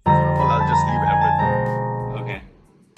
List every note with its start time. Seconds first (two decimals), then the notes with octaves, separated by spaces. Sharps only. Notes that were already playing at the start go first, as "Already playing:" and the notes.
0.06 F2 D3 G3 A#5
0.40 B5
0.60 A5
0.72 A#5
0.89 G#5
1.06 G#5
1.21 A5
1.39 B2 G#3 C4 A#5